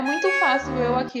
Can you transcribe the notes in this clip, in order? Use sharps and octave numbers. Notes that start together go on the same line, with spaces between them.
G#5
C#5
D#2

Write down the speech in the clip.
muito fácil eu aqui